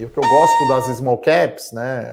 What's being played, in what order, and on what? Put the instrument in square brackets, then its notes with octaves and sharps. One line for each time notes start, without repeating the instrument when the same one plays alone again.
[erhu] A#5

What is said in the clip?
E o que eu gosto das small caps, né?